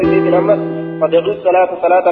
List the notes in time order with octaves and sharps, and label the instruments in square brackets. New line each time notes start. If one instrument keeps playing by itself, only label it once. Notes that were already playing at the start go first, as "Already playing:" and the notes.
[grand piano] E3 G4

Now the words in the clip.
إسيت أمس فدعوا الصلاة صلاة